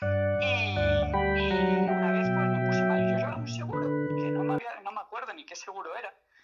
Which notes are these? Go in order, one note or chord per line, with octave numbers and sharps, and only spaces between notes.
G2 D5 F#5
G2
D2 D5 F#5
G3 G5 B5
F#3 F#5 A#5
F#3 E5 G5
B2
F#3
A#2
A#2
D3 B4
D3